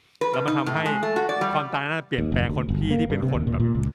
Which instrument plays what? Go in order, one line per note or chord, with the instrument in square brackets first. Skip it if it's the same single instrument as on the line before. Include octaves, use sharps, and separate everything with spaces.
[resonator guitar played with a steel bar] B4
B2
D#4
A2
G#3
A3
F#4
D5
G3
[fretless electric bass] D#2
F#1
D2
G1
A#3
G2
C3
D#2
A#2
A#2
C#2